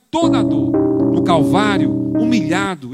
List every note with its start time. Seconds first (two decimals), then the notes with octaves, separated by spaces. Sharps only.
0.22 B2 G3 C#4 E4
0.49 D#4
0.74 D#4 G4
0.99 B2 G3 C#4 E4
1.38 C#4
1.76 B2 G3 D#4
2.15 D#4